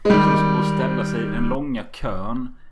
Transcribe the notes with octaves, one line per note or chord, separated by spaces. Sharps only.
G#3
D#3 G3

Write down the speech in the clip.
Så de ska gå och ställa sig i den långa kön.